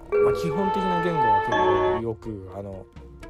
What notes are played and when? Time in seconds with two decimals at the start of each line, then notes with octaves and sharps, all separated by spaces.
0.12 G#4 B4
0.55 A4
1.52 F#3 D#4 D#5 C#6